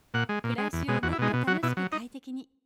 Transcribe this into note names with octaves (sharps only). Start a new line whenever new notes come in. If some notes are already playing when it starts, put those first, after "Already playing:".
A#2 F#5
G#3
A#2
G#3
E2
B2 G#3
E2 F#4
E4
B2 G#3 D#4
B2
F#3 F#4
B2 E4
F#3
D#4